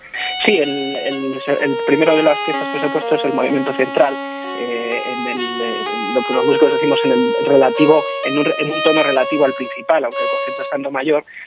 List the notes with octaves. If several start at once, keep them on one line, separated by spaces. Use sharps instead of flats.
F#5
F#5
C#5
A#4
G#4
C#4
A#3
C#4
F#4
G#4
F#4
G#4
A#4
C#5
D#5
D#5
C#5
C#5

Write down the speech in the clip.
Sí, el, el, primero de las piezas que puesto es el movimiento central, eh, en el, lo que los músicos decimos en el relativo, en un, en un tono relativo al principal, aunque el concepto estando mayor,